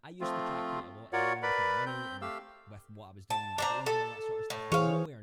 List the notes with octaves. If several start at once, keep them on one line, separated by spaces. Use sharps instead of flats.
F3 A3 C4 F4
F4 F#4 A#4 C#5 D5 F#5
A#4 B4 D5 B5
C4 G6
A3 G4 F5 E6
A5
D4 C5 A#5
A4
A2
E3 G#4 C5 C#5 F5